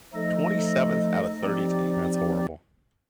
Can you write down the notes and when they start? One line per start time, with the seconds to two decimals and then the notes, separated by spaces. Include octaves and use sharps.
0.13 F3 A3 D#4 A4 D#5
1.42 F3 C4 D#4 G4 D5